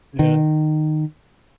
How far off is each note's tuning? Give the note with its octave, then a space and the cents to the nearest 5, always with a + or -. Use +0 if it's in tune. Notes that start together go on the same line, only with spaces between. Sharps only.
D#3 -15